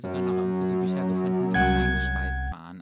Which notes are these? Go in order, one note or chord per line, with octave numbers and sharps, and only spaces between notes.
F#2
C2 F#5 G#6